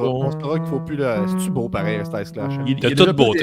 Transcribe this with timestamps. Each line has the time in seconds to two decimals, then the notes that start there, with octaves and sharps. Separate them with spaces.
0.21 D#3
0.53 E3
1.15 F#3
1.78 E3
2.40 C#3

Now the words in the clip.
bon. On saura qu'il faut plus le. C'est-tu beau pareil, un Style Clash? hein? Il, De il a toute beauté.